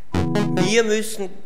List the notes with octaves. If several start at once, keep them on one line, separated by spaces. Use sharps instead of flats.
F#2 C#3 E3 B3 E4
G#3
F#3